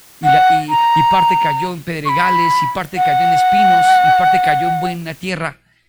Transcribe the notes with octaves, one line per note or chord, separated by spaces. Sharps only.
F#5
A#5
C#6
B5
F#5